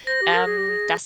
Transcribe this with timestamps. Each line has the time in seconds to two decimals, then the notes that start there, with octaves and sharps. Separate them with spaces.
0.07 C5 A#6
0.21 G4
0.34 A#4
0.46 G#4
0.57 G4
0.69 G#4